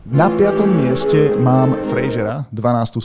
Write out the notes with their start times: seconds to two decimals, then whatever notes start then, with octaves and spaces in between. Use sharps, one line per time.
0.13 E3 A3 C#4 F4
0.43 G4
0.99 G#4
1.29 D#3 G#3 C4
1.57 A4
1.86 A#4